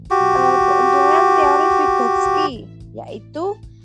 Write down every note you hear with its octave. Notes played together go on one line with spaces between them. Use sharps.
F#4 G4